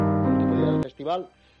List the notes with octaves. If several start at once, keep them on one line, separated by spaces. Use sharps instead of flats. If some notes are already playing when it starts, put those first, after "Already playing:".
Already playing: G2 D#3 G3
C4
D#3